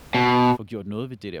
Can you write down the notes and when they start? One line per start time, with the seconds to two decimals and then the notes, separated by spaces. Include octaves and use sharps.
0.15 B2